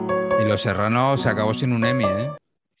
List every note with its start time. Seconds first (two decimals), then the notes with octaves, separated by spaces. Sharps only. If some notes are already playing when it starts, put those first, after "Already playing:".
Already playing: A2 F#3
0.09 C#5
0.31 C#5
1.17 B2 F#3
1.82 C#5
2.03 D5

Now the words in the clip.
Y Los Serranos se acabó sin un Emmy, ¿eh?